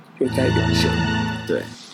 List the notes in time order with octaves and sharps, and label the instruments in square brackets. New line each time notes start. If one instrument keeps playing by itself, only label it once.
[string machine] E2 A2 A5 A#5 F#6